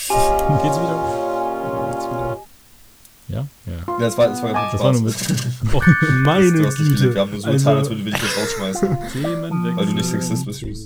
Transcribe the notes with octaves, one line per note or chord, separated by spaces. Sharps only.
A#2 C#4 F4 G4 D#5 G#5
F4 C6
B3
D#5 G#5 A5 D6
D6 F#6 G6 A6 C#7
F4
D5
F3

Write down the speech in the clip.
Geht's wieder? Geht's wieder. Ja, ja. Ja, das war, das war gerade ein Das war Spaß. nur mit Oh, meine nicht gelegt. Güte. Wir haben nur so getan, als Also, wir dich jetzt rausschmeißen. Themenwechsel. weil du nicht Sexist bist.